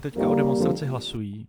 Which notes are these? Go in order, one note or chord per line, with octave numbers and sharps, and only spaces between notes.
F2 D#3 G3 A#3
F2 D3 F3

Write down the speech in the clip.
teďka o demonstraci hlasují,